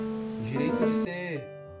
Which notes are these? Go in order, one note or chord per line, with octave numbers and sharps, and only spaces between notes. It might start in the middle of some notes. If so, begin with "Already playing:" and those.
Already playing: A3
B3
A#3
A3